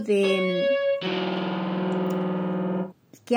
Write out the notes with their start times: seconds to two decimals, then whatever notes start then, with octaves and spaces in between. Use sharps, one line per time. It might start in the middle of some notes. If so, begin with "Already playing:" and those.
0.25 C#5
1.03 E3 F#3